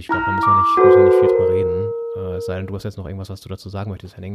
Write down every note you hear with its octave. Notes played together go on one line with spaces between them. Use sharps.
E4 A#5 F6
D6
F#4 A4 B4 C5
A#4